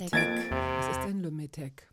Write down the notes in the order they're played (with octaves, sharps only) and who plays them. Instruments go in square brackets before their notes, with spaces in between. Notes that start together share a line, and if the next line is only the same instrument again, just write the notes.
[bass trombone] F2 [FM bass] A#3 [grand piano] G#6 A6 D7
[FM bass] E2 [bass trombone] C3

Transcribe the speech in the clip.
Metec. Was ist denn Le Metec?